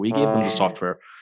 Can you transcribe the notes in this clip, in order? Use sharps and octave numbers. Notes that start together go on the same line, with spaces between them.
A2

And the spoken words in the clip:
We gave them the software.